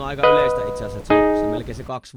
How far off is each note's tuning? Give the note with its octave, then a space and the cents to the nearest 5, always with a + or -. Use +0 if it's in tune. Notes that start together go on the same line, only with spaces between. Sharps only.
B4 +0 D#5 +0 F#5 -40
D#4 +0 G#4 +0